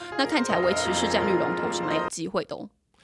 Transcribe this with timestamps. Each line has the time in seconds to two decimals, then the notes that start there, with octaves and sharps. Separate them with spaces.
0.00 F4
0.12 G#4
0.24 A#4
0.37 C5
0.49 F1 A#4 D#5
0.63 F5
0.73 A#4 D#5
0.85 F2 F3 A#3 F4
0.97 G#4
1.20 F1 F4 A#4
1.56 F2 F3 A#3
1.83 C5
1.91 A#4 D#5